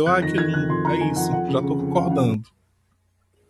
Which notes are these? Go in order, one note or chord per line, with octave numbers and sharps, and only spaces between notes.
F2 F#6
D#3 A#6
D#3 G#6
F2 F#6
F2 C6
D#3 A#5
D#3 G#5
F2 F#5
F2 F#5
C#3
C#3
F2
F2 F5
C#3 F#5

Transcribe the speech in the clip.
Eu, ah, que lindo. É isso. Já tô concordando.